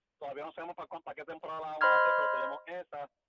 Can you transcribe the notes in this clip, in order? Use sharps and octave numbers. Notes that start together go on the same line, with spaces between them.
C5 D#5 B5 C6 F6 G#6